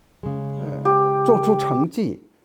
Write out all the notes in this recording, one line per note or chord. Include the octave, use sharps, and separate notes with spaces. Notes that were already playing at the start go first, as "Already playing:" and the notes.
C#3 G#3
G4